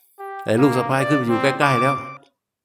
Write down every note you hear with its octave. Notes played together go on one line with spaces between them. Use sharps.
G4
A#3
D5
C4
D6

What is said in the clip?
แต่ลูกสะพ้ายขึ้นไปอยู่ใกล้ ๆ แล้ว